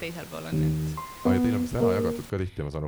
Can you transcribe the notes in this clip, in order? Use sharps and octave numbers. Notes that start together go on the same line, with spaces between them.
D#2
C6
B3
A#3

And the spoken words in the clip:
teisel pool on, et aa ja teil on vist ära jagatud ka tihti, ma saan